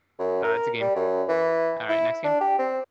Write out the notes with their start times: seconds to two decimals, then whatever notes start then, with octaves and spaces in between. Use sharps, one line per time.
0.19 F#2
0.44 A#4
0.81 G3
0.95 F#2
1.29 E3
1.89 E4
2.24 D4
2.41 G4
2.59 C4